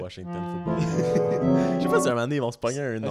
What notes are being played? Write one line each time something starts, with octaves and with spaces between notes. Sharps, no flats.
F3
E3 A3 E4 F4
B2 D3
G#4
D3 F3 F#3 C4 E5
G3 D4 F#4